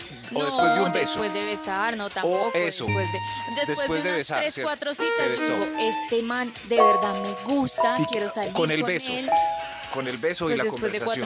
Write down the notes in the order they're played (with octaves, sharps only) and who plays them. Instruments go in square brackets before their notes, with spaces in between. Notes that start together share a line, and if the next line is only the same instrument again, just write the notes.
[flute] D#4 [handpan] F5
[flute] C5
[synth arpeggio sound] G#2 D7 [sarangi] A#5
[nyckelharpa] A#4
D#4
A5
[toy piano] B4 D#5 F5 F#5 C#6
E5 B5
E5 G#5